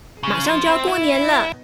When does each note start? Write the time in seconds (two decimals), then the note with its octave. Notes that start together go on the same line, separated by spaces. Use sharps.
0.23 C#3
0.46 F3
0.67 C4
0.87 E4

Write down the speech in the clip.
马上就要过年了。